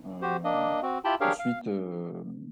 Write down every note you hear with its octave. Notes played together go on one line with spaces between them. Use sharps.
F#4 G4 C5
A#3 D4 D#5
C4 F#4
E4 F4 G4 G5 A5 B5
D4 G4 G#4 A#4 C#5 F5
F5